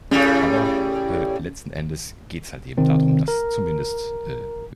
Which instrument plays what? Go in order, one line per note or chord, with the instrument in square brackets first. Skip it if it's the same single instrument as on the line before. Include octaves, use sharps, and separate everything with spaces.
[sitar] A2 C#3 G3 [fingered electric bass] C#4
[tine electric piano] C3 D#3 C4
A#4